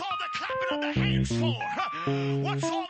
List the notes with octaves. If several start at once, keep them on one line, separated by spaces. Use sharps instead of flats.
D#6
C5
D4
C2
A#2
G#5
D6
C#3
E4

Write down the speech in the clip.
all the clapping of the hands for? What's all